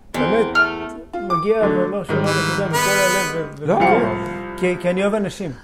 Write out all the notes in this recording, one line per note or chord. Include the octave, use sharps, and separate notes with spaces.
E2 C4
A3 F6
F4
D6
D3 F#3 A3
G#2 D#3 G3
E3
B3 B4
C2 F3 F5 C#7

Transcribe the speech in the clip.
באמת מגיע ואומר שלום, אתה יודע, מכל הלב ו- לא. ובכיף, כי, כי אני אוהב אנשים.